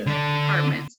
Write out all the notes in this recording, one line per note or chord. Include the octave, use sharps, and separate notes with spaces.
D3 D4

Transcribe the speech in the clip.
Yeah. their departments